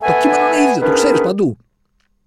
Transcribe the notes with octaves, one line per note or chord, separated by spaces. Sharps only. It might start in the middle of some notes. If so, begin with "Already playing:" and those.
A3 B3 A4 E5 F#5 G#5
D#3 A#3 C#4 D4 G#4 B4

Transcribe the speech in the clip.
Το κείμενο είναι ίδιο, το ξέρεις παντού.